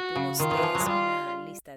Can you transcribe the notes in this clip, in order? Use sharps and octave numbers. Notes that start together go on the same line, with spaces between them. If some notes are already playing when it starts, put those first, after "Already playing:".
Already playing: F#4
C#3
D#3 F4
D#3
E3
F3
F#3
G#3
G3 F4